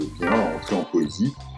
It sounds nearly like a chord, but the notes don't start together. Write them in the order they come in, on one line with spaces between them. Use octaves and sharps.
G4 A#4 D4